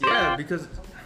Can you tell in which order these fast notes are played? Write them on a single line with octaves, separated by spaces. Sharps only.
C5 D5 F4 G5